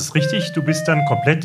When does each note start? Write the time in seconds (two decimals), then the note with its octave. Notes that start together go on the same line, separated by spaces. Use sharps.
0.17 C5
0.42 D5
0.68 D#5
0.93 F5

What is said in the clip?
ist richtig. Du bist dann komplett